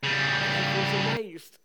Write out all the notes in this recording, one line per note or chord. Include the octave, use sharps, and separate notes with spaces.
C#3 G3